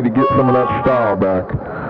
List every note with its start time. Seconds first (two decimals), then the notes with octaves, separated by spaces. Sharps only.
0.17 C#5
0.40 G4
0.60 C#4
0.82 A#3
0.97 B4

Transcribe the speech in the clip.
to get some of that style back.